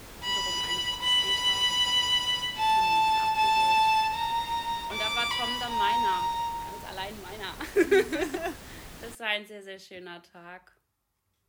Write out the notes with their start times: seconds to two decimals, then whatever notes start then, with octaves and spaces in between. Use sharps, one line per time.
0.24 B5
1.02 B5
2.58 A5
3.36 A5
4.15 A#5
4.92 D6
5.31 B5
5.70 A#5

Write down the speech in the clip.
wiederum eine Woche später haben wir ihn dann abgeholt. Und da war Tom dann meiner, ganz allein meiner. das war ein sehr, sehr schöner Tag.